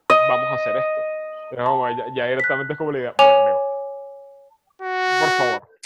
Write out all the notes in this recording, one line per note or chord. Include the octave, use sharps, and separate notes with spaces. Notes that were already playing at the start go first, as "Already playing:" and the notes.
D#5
A5
F#6 B6
C#5 G#5 D6 F7
F#4